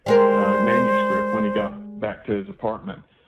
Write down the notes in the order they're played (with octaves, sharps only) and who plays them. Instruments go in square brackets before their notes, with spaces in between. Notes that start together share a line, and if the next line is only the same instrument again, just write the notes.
[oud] G3 G#3 A#4 [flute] C5